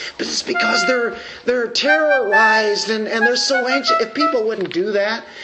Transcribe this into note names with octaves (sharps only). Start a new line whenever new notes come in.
F5
G5
G5
A5
G#5
F#5
F5
E5
E5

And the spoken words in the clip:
but it's because they're they're terrorized and, and they're so anxious. If people wouldn't do that,